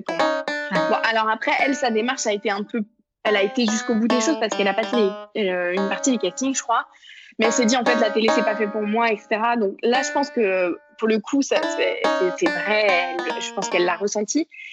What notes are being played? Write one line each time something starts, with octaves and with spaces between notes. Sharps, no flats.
E4
C#4 D#4
D4
C#4 D#4
D4
C4
B3
A3
G3
G3
G#3
C#4 D#4
C#4 D#4
C#4 D#4
C#4 D#4
D4
D#4
D4 E4
C#4 D#4
D4
C4
B3
A#3
A#3
A3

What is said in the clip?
pour moi. Bon alors après elle sa démarche a été un peu elle a été jusqu'au bout des choses parce qu'elle a passé euh, une partie des castings, je crois. Mais elle s'est dit, en fait, la télé, c'est pas fait pour moi, etc. Donc là, je pense que pour le coup, c'est vrai, je pense qu'elle l'a ressenti.